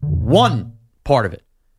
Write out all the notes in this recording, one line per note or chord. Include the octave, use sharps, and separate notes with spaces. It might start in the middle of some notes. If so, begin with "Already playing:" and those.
D3
F2
B2
A2
A#2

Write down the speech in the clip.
one part of it.